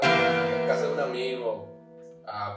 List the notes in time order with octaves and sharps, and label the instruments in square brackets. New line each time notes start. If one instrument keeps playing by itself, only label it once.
[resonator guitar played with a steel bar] E3 A#3 B3 G4 F5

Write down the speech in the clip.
o a casa de un amigo, a